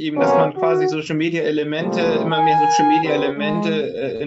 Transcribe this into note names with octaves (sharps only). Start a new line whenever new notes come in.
C3 F#3 A#3 B3 C#4
F#4
C3 F3 G3 A3 A#3
A#4 G#5
D3 C4 G4 A#4 B4
G#3